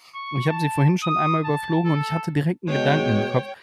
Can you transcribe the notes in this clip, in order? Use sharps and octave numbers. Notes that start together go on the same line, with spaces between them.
C#6
A5
D#6
A5
A4
B2 G#3 C#5 G5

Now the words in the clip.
Ich habe sie vorhin schon einmal überflogen und ich hatte direkt einen Gedanken im Kopf.